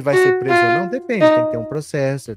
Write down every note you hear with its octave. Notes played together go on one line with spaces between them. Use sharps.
F#4
F4
D#4